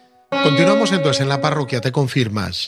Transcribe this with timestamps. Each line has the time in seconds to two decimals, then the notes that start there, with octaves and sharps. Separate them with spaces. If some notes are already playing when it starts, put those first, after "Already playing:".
0.32 C#4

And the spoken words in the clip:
Continuamos entonces en la parroquia, te confirmas.